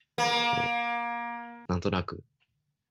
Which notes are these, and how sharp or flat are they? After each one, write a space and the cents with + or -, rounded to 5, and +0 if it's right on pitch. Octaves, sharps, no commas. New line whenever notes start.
A#3 +25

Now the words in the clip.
こう、なんとなく、